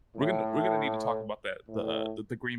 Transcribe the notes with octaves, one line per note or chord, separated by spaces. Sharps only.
A2
A2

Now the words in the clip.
we're gonna we're gonna need to talk about that the, the, the Green